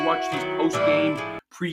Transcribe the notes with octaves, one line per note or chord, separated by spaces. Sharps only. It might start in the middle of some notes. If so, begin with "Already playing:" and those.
Already playing: E4 F#4
D#3 F#3 B3
A2 E3 G3 A#3 D4 E4
A2 F3 G#3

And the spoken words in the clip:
watch these post game, pre